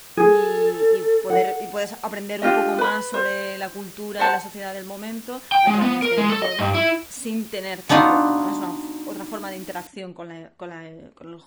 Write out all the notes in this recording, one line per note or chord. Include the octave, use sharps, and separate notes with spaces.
G#4 A4
F#5
D4 F4 G4 D#5
B4 B5
C5
C5 F#5 A5
G5
G#3
B3
A#4
G#3
A4
D#5
G2
E4
B3 D4 D#4 F4 F#4